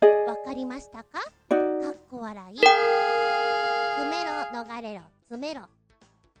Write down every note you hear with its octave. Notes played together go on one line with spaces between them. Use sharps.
G#4 D5 D#5
D#4 F#4 D5
G#4 A#4 F5 G5